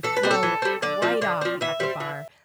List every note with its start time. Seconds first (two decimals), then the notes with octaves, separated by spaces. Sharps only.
0.03 E3 A4
0.16 B4
0.23 G3 C4
0.31 A4
0.43 E3
0.62 G3 C4
0.82 D3 D5
1.02 F3 C4
1.21 D3
1.41 F3 C4
1.61 E3 E5
1.80 G3 C4
2.00 E3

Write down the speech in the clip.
flung right off the upper bar,